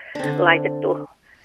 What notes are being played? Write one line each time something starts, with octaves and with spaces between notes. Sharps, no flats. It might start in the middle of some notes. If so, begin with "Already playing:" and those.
D3 C4 D4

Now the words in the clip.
laitettu